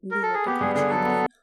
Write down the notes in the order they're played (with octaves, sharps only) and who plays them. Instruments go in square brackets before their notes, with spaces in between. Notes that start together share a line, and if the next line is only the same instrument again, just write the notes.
[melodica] A#4
A4
G#4
[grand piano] B3 [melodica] G4
[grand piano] G2 [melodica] G#4
[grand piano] D3 [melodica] G#4
[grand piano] F#3 [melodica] A4
[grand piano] B3